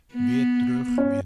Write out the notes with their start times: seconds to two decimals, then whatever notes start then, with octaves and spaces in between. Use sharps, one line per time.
0.14 B3
0.98 C#4